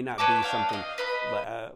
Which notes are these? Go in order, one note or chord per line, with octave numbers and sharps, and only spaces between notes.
B4 C#5 A5 D6
D4 F5 G5
D#5 F5
B4 D#5 B5